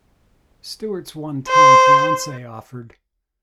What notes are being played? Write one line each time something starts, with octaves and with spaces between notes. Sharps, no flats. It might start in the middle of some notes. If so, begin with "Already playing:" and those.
C5